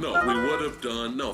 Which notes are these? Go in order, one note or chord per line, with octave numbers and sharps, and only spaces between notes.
F4
D#5
G4
B4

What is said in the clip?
No, we would have done no.